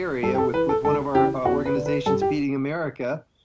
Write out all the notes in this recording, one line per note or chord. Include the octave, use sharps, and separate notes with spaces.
G2 A4
G4
A4
E3 B4
A4
C#2 A4
C#3 E3 G4
E2 F#4
B4
D3
B4
G2 A4
G4